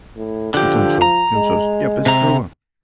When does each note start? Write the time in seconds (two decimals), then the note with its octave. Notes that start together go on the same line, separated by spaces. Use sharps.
0.17 A2
0.54 D3 F3 G4
1.02 A#5
1.34 G#3
2.06 C3 A#5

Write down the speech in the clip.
Τι τον source, ποιον source. Για πες, ξέρω εγώ.